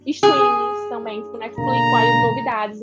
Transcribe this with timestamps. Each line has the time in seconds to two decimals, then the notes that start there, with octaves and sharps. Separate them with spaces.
0.23 G#4
1.58 B2 D3 A#3 A#5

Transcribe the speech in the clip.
Streamings também, tipo Netflix, com as novidades.